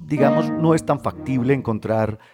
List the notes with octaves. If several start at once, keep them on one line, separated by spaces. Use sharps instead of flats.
G#2 D#3 A#3 D#4
F2 D#3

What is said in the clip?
digamos, no es tan factible encontrar